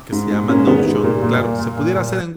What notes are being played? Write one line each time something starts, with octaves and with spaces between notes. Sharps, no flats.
G#2
G#2
G#2 A#3 C#4
D#3 G#3 B3
G#2 G#3
A#2 G3 A#3
A#2
A#2
A#2
A#2
A#2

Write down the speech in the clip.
que se llama Notion. Claro, ¿se pudiera hacer en